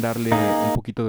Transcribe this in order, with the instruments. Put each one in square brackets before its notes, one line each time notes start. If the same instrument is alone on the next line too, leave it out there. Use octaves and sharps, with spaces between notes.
[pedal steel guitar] A#3 D#4 G#4